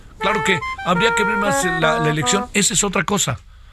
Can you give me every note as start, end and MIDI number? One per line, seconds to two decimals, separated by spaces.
0.21 0.57 69
0.62 0.73 84
0.78 0.90 79
0.95 1.42 70
1.46 1.60 61
1.62 1.78 66
1.82 2.11 58
2.21 2.43 59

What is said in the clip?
Claro que habría que abrir más la, elección, esa es otra cosa.